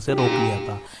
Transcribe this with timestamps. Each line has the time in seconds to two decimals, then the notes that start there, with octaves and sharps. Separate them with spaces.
0.09 G4
0.18 A#2
0.26 G4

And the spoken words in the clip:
से रोक लिया था।